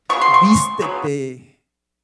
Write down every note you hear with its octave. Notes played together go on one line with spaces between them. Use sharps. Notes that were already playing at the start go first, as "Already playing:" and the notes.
C#3 F#3 B3 C#6
C6
C#6
C#3 F#3 B3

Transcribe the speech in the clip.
Vístete